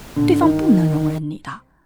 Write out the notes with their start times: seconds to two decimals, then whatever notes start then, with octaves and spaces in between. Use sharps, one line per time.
0.16 D3
0.41 D#3